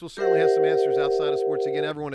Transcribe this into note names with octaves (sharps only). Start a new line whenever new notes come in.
G4 A#4 C5 E5 F#5